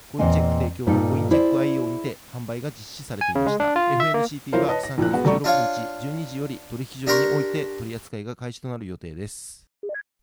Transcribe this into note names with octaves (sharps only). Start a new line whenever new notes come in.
E2 A#2 C4 D#5 G#5
G2 A#2 G3 D#4 A4
E4 G#4 C5 D5
G#5
C#3
G#3
D4
F4
E5
A#3
F3 E4 A#4 C5 C#5 F5
B4 C#5 D#5 A5
A#6
A#1 A#2 E3 F#6
G#3 B3 F#4
G#1 G3 A3 D5 A#5 C#6
D4 F4 C#5 F5
D4 G4 A#4 A#5 C6 C#6